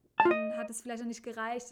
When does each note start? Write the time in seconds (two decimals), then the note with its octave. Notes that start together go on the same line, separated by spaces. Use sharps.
0.20 A5
0.25 F4
0.31 D#5